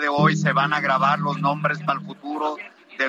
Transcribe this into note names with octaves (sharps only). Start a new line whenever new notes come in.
D#3 E3 G3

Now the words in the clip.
de hoy se van a grabar los nombres para el futuro de